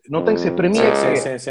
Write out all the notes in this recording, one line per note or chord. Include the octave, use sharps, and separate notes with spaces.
F2
C#2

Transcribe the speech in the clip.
Não tem que ser. Para mim sim, é que sim, é. Sim, sim.